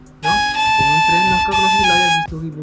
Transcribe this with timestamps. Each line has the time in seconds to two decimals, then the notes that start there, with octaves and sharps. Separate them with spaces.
0.25 G#5
0.57 A5
1.52 A5
1.84 G#5